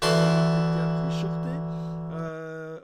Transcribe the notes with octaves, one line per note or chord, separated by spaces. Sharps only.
D2 E3 E4 A5 C6